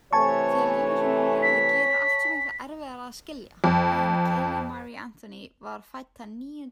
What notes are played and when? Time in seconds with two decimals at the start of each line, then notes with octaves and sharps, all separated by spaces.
0.13 C3 E3 A3 C#5 G#5 A5 C#6
1.42 B6
3.64 F2